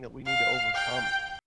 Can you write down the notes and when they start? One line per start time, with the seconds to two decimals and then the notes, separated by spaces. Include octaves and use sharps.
0.26 F5
0.75 G5